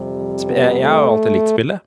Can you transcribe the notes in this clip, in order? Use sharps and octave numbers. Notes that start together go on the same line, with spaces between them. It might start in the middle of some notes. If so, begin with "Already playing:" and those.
Already playing: F2 C3 G3
B3
A3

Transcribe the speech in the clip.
Jeg, har jo alltid likt spillet.